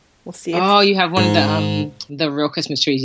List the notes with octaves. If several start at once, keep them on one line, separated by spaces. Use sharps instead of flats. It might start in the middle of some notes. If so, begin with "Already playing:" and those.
G#2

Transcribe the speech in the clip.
We'll see. oh, you have one of the um the real Christmas trees.